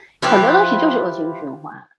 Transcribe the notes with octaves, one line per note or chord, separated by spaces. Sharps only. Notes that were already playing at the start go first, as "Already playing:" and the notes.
F3 E4 G4 B4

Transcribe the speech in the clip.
很多东西就是恶性循环。